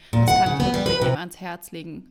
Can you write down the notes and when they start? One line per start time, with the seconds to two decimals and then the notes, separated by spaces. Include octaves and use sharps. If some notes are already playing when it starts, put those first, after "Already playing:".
0.13 A#2
0.28 F#5
0.46 C#3
0.60 B3
0.74 G3
0.86 B4
1.02 C3